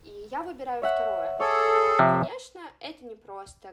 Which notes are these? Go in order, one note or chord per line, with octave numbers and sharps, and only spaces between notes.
C#5 E5 F#5
G#4 A4 C#5 D6
C3 F3 E5